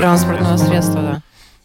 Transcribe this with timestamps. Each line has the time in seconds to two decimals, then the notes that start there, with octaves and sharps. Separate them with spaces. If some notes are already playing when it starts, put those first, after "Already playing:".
0.15 F#2 F3 C4
0.38 G#2
0.60 D#3 G#3 C4
0.83 G#2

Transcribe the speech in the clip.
Транспортного средства, да.